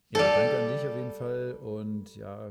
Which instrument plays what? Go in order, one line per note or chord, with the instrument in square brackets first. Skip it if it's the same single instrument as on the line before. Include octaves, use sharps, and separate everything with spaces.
[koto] G3 A4